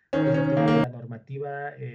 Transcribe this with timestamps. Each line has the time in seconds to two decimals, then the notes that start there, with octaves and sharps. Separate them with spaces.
0.13 D#3 C#4
0.34 C#4
0.57 D#3 A#3
0.68 A#3